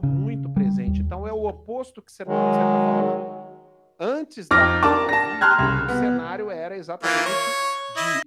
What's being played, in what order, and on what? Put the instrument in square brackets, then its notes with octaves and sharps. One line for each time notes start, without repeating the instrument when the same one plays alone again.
[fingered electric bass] C#3
G3
D#2
[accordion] D#3 G#3 [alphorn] F#3
[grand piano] F2 D#4 D6 F6 A#6
D4 A#4 A5 D6
A5 A#6
A5 A#5 C6 F6 F#6 G#6
C2 C#3
B3
[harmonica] E3 A#3 F4
C#5
E4 D#5